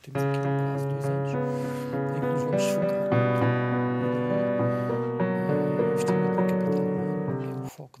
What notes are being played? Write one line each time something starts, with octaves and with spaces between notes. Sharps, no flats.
C#3
C#3
C#3
C#3
B3
B3
C#3
B3
G3
G3
B2
B2
B3
B3
G3
B2
A#3
F#3
D3
A#3
F#3
F#3
D3
D3
C3